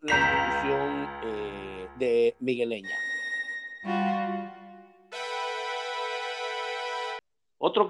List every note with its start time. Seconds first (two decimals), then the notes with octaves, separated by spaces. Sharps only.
0.08 C#2 A#5 G6 B6 E7 F7
2.84 A#6
3.84 G3 F4 F#4
5.12 A4 B4 E5 F#5 G5 B5